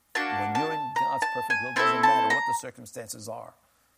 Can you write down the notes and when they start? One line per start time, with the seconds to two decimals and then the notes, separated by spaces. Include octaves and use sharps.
0.15 A#3 D4 F#4 A5
0.55 A5
0.96 A#5
1.22 A5
1.50 G#5
1.76 C4 E4 A4 A5
2.03 A5
2.30 A#5